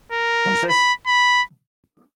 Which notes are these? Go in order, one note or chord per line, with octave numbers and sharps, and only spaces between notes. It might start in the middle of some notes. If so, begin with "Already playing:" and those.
A#4
B5
B5